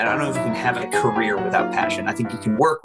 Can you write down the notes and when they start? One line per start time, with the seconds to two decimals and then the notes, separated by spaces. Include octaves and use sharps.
0.06 E2 D#4 D#5
0.27 F#3
0.35 E4 E5
0.49 A#3
0.64 F#4 F#5
0.71 A#3
0.93 E2 G#4 G#5
1.15 A#3 G4 G5
1.37 F#3 F#4 F#5
1.59 A#3 F4 F5
1.81 G2 E4 E5
2.03 E3
2.25 G2